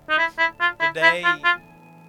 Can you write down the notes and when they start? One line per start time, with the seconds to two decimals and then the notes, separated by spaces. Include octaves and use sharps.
0.10 D#4
0.18 E4
0.39 E4
0.60 F4
0.80 E4
1.02 E4
1.24 F4
1.44 F4